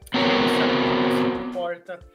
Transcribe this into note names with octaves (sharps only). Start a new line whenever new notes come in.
B3 C4 F#4 A#4 C#5